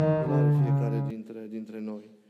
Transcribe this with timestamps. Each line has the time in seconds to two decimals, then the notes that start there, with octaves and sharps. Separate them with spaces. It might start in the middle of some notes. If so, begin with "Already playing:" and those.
Already playing: D#3
0.28 D3
0.61 C#3